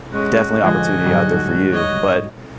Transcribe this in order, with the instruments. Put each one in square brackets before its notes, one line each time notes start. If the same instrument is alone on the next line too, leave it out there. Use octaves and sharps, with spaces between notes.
[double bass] G#3 C#4 [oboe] F#4
[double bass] A2 D3 [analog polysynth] F3 G#3 [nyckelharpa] D#5 G#5
[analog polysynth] G#2 F#3 G3
[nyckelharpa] C#5 D#5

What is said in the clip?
definitely opportunity out there for you. But